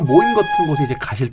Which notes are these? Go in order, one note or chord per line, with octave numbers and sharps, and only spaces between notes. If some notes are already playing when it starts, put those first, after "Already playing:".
G#5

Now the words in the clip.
모임 같은 곳에 이제 가실